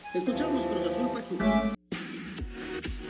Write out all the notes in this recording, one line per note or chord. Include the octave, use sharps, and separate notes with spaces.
G#5
D#2 E3 F3 C4
G#1 G#3 A3 C#4 E5 D6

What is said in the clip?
Escuchamos Cruz Azul Pachuca.